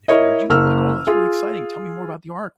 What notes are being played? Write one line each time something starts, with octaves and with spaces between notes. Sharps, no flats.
E4 A#4 C#5 D#5
F#1 A#3 E6 F6
F4 G#4